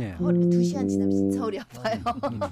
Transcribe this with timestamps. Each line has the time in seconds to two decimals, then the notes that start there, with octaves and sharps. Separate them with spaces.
0.20 F3
0.74 G2